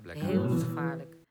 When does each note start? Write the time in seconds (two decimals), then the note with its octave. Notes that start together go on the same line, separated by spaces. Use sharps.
0.22 G2
0.29 F#3
0.37 A2
0.44 B2
0.52 E3